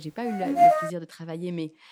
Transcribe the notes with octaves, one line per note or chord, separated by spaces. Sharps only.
F#5
C#4
F5
D#5